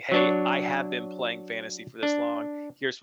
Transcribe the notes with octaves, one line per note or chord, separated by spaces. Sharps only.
F#3 D4 C#5
D4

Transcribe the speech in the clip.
"Hey, I have been playing fantasy for this long. Here's